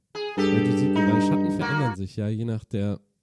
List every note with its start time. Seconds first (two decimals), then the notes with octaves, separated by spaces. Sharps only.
0.15 G#4
0.38 G2 G4 A4
0.95 D#4
1.61 A#3 F#4